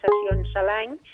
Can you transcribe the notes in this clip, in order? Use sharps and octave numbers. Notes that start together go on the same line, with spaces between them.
G#4 C6
A1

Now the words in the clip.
sessions a l'any,